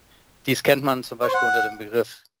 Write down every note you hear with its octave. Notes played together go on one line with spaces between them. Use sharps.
C#5
C5
F#5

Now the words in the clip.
Dies kennt man zum Beispiel unter dem Begriff